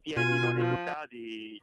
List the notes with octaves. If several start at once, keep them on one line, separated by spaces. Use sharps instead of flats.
B2 F4 G#5
F3